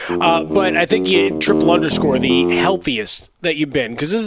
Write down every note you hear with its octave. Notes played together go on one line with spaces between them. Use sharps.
F2
D#2
D#2
F#2
G2
D#2
D#2
E1
F2